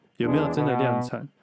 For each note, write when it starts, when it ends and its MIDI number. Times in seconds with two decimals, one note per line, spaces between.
0.23 0.55 40
0.23 0.55 56
0.23 0.55 62
0.56 1.02 47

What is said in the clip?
有没有真的量产。